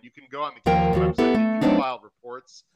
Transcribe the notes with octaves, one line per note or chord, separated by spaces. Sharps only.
D#2 F3 A#3 A#4 G5
D#2 F3 F#4
B3 E4 G4 A4
A3
F#3 A3 B3 C4 D4 D#4